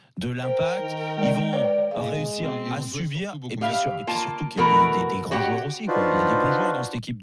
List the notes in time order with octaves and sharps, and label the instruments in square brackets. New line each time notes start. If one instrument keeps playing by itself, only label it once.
[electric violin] A#4 G5 [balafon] C5
[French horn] D#3
[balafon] G#3 D5
[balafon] B4 C#5 [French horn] D5
[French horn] G#3 [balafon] F5
[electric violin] C4
[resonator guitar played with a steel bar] G4 E5 F5
A#3 F4 A5
B2 E3 A3 F#4 A#4
F#4 G4 C#5 D#5 F#5 G5
[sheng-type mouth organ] D4 D#4 F4 F#4 B4 C5